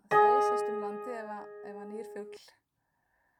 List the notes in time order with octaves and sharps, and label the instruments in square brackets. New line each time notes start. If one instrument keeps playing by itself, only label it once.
[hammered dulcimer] G#4 D#5